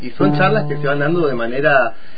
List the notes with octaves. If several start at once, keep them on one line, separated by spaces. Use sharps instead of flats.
D3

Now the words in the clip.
Y son charlas que se van dando de manera